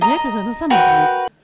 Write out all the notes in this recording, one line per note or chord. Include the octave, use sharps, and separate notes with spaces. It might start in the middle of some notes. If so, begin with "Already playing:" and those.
D#5 A#5
F#4 A#4 B4 G5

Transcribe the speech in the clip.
virkeligheden, og så er man sådan lidt,